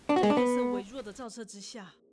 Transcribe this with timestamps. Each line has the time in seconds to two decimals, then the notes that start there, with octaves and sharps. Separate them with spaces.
0.09 D4
0.16 F#4
0.23 G#3
0.30 D4
0.37 B3